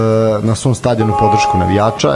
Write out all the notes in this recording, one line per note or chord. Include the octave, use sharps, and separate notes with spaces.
G#4
C#5
D#5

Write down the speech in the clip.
na svom stadionu podršku navijača.